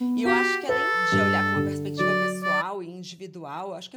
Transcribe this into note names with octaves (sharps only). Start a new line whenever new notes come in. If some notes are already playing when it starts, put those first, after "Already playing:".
Already playing: B3
F#4 G4
A4 B4
G2
D3
F#3 D5
D5